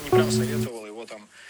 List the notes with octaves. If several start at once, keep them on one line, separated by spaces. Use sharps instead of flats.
A#2 A3 F#4